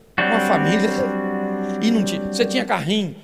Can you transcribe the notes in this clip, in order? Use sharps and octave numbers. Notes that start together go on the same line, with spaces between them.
F#3 G3 C4 D4 F#4